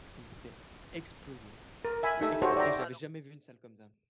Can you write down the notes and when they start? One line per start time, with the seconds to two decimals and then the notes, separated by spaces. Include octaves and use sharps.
1.85 A#4
2.03 E5 G#5 B5
2.21 D#4 G4 A4 E5
2.42 F#4 G4 A4 C5 C#5 D#5
2.57 D5 E5 G5 A#5